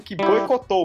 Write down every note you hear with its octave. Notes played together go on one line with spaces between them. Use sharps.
G3 E4 G4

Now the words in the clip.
que boicotou